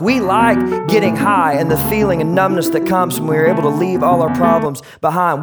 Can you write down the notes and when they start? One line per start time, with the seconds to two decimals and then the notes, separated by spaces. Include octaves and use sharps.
0.07 E2
0.23 B2
0.39 E2
0.56 F#3
0.72 A4
0.88 E3
1.04 A2
1.20 C#4
1.37 C#4
1.53 C#3
1.69 C#2
1.85 A3
2.01 C#3
2.17 A3
2.33 C#3
2.50 E4
2.65 E4
2.82 F#3
2.98 B2
3.14 A3
3.30 C#3
3.46 A3
3.62 C#3
3.79 F#4
3.95 E2
4.11 C#3
4.27 E2
4.43 A3